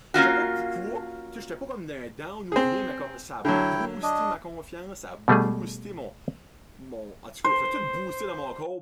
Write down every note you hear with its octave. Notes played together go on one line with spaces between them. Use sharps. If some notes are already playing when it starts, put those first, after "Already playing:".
A#3 C#4 F4 F#4
C4 G#4
D3 F#3 E4 G5
D4 D#5
B2 G3 A3 G#4
C5